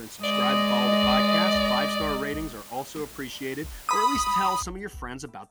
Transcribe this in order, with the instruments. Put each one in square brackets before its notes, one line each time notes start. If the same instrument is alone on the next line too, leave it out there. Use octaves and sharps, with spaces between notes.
[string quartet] G#3 [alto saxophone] D5 [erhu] D#5 [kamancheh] D#6
[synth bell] B5 D#6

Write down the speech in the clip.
and subscribe and follow the podcast. Five star ratings are also appreciated, or at least tell some of your friends about